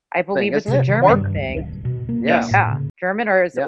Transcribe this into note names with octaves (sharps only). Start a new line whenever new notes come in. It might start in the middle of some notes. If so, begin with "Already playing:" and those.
C3
D#3
G2
C#2
D1
B2
A#3
A2
C#3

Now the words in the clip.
I believe it's a it? German Quark? thing. Yeah. Yes. Yeah, German or is Yeah.